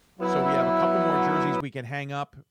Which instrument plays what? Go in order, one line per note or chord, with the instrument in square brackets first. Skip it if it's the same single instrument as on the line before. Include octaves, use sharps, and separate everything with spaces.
[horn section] F#3 B3 E4